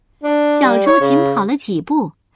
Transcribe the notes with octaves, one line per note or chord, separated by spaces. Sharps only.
D4
G3
C#5
C#3